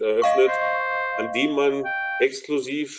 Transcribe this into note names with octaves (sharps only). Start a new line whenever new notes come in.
D#5 F5 C#6
C5
G5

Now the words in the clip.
eröffnet, an dem man exklusiv